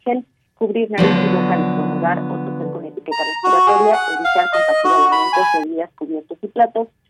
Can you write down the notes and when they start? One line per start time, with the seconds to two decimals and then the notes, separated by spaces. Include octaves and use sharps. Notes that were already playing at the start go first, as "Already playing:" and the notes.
0.98 D3 F3 F#3 B3
3.12 A#5
3.44 F#4
3.67 G#4
3.93 F#5
4.24 F5
4.53 D#5
4.84 F#4
5.12 B5
5.33 G#5